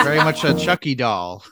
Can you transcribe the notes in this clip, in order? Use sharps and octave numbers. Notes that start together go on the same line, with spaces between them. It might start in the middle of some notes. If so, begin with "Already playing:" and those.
Already playing: G#2 D#3 A#3 C#4
D#5
F2 D#3 A#3 D#4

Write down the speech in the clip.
Very much a Chucky doll.